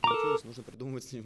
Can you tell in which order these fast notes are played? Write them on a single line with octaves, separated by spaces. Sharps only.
A#5 D6 A#4 A4